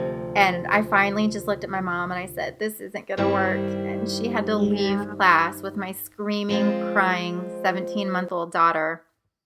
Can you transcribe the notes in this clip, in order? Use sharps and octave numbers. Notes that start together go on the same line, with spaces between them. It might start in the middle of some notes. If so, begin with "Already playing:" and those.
Already playing: D2 C3 F3
G2 D#3 G3 C4 E4
F3 G#3 C4 F4